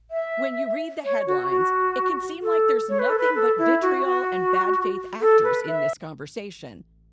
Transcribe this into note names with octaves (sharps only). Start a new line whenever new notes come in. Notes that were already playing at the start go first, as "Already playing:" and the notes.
E5
C#5
F#4
F#4
A4
C#5
B4
A4
B4
A4
E4
F#4
F#4
A4
B4
E5